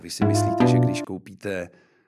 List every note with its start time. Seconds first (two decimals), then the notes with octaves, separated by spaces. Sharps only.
0.22 G#2 E4
0.34 F4
0.47 E4
0.60 B2 D4